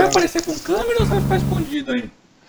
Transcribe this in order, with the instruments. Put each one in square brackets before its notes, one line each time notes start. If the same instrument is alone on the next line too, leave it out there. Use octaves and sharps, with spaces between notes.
[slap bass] F#1 C#2